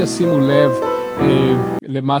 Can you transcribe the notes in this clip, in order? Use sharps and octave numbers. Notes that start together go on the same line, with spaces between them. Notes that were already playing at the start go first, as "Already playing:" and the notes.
Already playing: C2 B2 A3
C5
C5
A4
B4
E1 E2 B2 F#3
G4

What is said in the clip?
ישימו לב למה